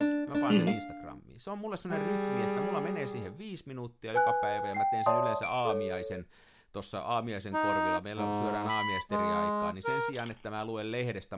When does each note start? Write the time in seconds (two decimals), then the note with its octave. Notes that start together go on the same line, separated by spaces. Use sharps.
0.01 D4
0.34 D4
0.67 F5
1.90 G3 G#4
4.14 B4 G#5 F#6
4.74 G5 C7
5.06 C#5 D5 E5 A5 C6 D#6
5.43 D7
5.65 A4 C#5
7.53 D#4
8.16 G#2
8.69 B5
9.11 G#3
9.85 A#4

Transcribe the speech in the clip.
Ja mä panen sen mm-hmm. Instagramiin. Se on mulle sellainen rytmi, että mulla menee siihen viisi minuuttia joka päivä, ja mä teen sen yleensä aamiaisen, tuossa aamiaisen korvilla, meillä syödään aamiaista eri aikaa, niin sen sijaan, että mä luen lehdestä